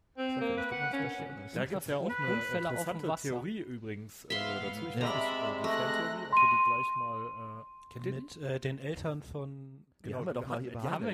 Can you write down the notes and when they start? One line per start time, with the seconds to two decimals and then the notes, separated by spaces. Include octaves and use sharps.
0.18 C4
0.41 A#3
0.58 B4
0.71 F#5
0.93 C#4
2.10 B4
4.30 B3 E5 F5 C6
5.01 C3 G#3 D5 E5 A#5 B5
5.64 A3 F#6 A#6
6.33 C6 D#7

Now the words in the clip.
Ich sag ja, es wird noch ein Special. Da gibt's ja auch eine Unfälle interessante. Theorie übrigens äh, dazu. Ich Ja. weiß nicht, äh, die Fantheorie, ob wir die gleich mal äh, kennt ihr die? Mit äh, den Eltern von Die haben wir doch mal hier die Die haben wir